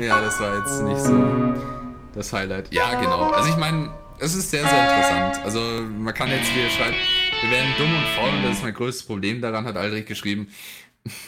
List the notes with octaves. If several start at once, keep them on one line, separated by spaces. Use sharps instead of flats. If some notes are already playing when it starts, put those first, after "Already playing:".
C#6 F#6
C#3
B2
B4
B3
C5
D#4
D5
C#4 F5
A#2 D#4
E4 C5
F#4
A4
A3 E4
G2